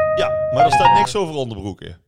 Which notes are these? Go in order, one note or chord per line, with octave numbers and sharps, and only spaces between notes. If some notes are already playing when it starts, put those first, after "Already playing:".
Already playing: D#5
F5
G#5
A#5